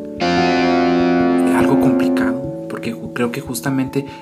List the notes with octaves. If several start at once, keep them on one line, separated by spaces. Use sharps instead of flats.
C4 F4